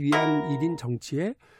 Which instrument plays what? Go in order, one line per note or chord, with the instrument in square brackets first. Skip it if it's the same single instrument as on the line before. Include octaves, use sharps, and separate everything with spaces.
[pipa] A#3 E4 F#4 A#4